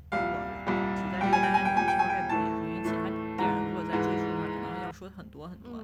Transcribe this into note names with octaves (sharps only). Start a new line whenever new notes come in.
C2 A#2 G3 F5
C2 A#2 G3
A#2 G3 G5
G#5
G5
G#5
G5
A#2 G3 G#5
G5
G#5
G5
A2 E3 A3 A5
A2 E3 A3
G#2 E3 G#3 A#5
G#2 E3 G#3